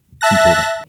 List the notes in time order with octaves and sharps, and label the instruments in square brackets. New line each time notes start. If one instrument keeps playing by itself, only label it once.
[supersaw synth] E5 A5 F#6 A#6